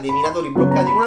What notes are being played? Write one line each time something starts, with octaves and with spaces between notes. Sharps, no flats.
B5
C6
C#3 F#3 B3
A#5
B5